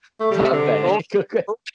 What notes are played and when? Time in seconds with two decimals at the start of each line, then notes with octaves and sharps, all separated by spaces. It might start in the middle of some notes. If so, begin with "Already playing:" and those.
0.20 A3
0.31 G3
0.42 C3
0.53 D3